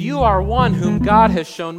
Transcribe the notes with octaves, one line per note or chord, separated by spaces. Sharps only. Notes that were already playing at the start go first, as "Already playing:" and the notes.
Already playing: E3
C#2
B2 D#3 F#3
E3 G#3
C#2 B3
F#3 A#3